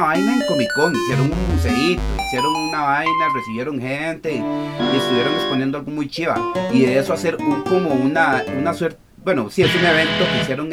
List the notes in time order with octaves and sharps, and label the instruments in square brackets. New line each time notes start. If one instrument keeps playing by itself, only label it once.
[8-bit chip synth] C#4
D5
F#6
F4
C#3
A1
E2
B3
G#1
G5
B5
G#5
[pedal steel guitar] C6
[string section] D3 D4 E4
[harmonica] G3 F#4 [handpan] B3 [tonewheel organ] F4 G#6
[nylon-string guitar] F4
F#3
A#3
G3
G2
D#4
G4
G4
C#4
C#4
A4
G2
[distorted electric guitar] E3 G#3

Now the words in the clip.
vaina en Comic Con, hicieron un museíto, hicieron una vaina, recibieron gente y, estuvieron exponiendo algo muy chiva. Y de eso hacer un como una, una suerte, bueno, sí, es un evento que hicieron